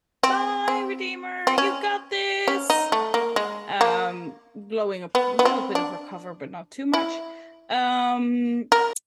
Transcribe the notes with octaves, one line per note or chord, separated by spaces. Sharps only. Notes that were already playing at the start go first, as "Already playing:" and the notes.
C4
C4
C4
C#4
C#4
D#4
A3
A#3
G#3
A#3
B3
B3
C4
D4
E4
A#4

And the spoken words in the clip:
"Bye, Redeemer, you got this." Um, blowing up a little bit of her cover, but not too much. Um,